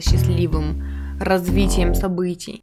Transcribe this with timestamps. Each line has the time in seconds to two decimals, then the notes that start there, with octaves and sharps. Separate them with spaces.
0.06 E2 B2
0.52 C#2
1.48 F1